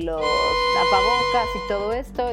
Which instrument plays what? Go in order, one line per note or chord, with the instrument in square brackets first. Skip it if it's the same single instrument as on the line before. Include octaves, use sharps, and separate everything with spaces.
[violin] B4 C6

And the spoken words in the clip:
los tapabocas y todo esto